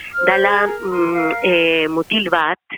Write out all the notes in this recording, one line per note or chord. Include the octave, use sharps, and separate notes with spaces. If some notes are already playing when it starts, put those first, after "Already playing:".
F6
C5
G6
G#4
G#6
A#4 A#5
A#4 C6
A#4 F5